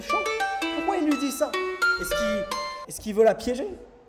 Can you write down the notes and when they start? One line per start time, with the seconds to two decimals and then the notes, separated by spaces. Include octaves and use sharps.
0.09 D5
0.26 A4
0.40 G5
0.62 E4
1.11 E6
1.54 F#4
1.82 F6
2.11 D5
2.51 C6